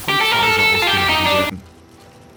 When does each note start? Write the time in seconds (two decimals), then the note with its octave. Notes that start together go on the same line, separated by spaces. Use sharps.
0.09 G4
0.21 A4
0.32 A#4
0.43 A4
0.59 A4
0.75 A4
0.82 F4
0.87 G4
0.98 G4
1.09 D#4
1.26 D4